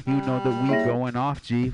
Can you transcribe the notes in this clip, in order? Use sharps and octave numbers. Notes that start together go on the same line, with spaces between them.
G3
A#3 E4 G#4 C#5 E5 A#6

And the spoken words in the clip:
You know that we going off, G.